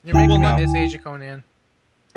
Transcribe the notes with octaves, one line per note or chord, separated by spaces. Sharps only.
D2 D3 E4 G5 G#5